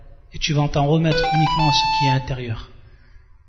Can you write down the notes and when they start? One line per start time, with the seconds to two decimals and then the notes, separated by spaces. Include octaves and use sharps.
1.12 B4
1.24 G5
1.35 G5
1.47 B5
1.59 A5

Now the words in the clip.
et tu vas t'en remettre uniquement à ce qui est intérieur.